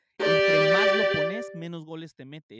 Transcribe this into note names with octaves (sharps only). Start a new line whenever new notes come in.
G4 D5